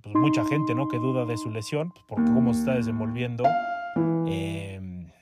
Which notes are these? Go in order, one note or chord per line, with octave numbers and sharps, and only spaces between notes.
D#4 C6
D#2
F5
E3